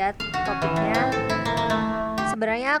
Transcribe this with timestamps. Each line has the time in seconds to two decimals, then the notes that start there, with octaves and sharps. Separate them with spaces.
0.20 F5
0.34 F#4
0.45 C#4
0.62 E3
0.76 A2
0.94 C4
1.12 A4
1.29 E4
1.45 A#3
1.57 A#3
1.70 A3
2.18 G4